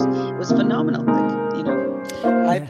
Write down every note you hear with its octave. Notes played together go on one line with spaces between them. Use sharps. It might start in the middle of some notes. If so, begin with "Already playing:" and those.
Already playing: C3 G3 C4 F4 G#4
C3 D#3 A#3 F4
G#3 C4 D#4 A#4
G3 C#4 G4 C5
A#3 F4 C5